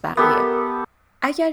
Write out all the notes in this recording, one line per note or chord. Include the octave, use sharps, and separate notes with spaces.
B3 G4 A4 A#4